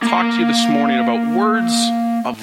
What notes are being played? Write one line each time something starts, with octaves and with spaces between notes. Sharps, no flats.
A#3 A#5